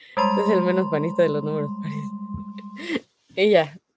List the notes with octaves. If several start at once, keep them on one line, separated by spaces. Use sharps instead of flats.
G3 G#3 C6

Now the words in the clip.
Entonces el menos panista de los números pares. y ya,